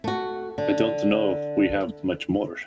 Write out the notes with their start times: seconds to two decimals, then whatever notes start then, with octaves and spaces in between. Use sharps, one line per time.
0.04 A3 F#4
0.58 D3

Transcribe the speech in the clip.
I don't know if we have much more.